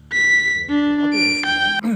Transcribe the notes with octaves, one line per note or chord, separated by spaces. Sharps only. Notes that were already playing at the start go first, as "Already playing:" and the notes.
B6
D4
D7
G5